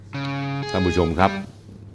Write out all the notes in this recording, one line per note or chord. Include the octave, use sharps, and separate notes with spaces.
C#3
G#4
G3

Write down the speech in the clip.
ท่านผู้ชมครับ